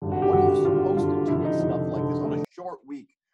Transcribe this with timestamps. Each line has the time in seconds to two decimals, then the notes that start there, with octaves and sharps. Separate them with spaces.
0.02 G#1 G2 D3
0.12 F#4
0.22 G4
0.32 G#1 G2 D3 F#4
0.48 F#4
0.64 G#1 G2 D3 F4
0.96 G#1 G2 D3 F4
1.28 F1 F2 D3 E4
1.44 D#4
1.59 F1 F2 D3
1.92 F1 F2 D3
2.23 D3 A3